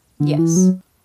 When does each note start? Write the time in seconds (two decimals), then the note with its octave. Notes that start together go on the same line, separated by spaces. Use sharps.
0.20 D3
0.39 E3
0.56 F#3